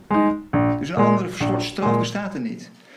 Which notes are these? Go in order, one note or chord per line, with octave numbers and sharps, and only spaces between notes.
G#3 D#4
A#1
A#2 G#3
A#1
A#2 G#3